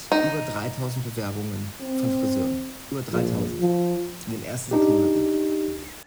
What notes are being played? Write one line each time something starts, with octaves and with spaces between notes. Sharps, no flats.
D#4
C4
A#1
F3
D4 D#4 G4